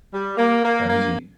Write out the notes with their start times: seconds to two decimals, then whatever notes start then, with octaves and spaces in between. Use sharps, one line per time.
0.13 G3
0.38 A#3
0.63 A#3
0.88 A#3